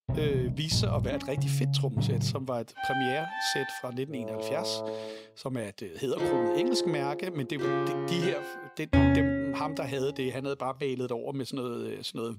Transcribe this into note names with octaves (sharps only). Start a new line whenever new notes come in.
E1 C2 D#3
A#1 G2 A#2
C#4
C#3
A2 C#3 F#3
G5
G5 A5
A2
F3 G#3 D#4 A4
C#3 F4 G4
C5 F#5 G5
E2 C3 C#4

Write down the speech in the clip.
øh, viste sig at være et rigtig fedt trommesæt, som var et premiere-sæt fra 1971, som er et øh, hederkronet engelsk mærke, men det var det, de her, det, dem, ham, der havde det, han havde bare malet over med sådan noget, øh, sådan noget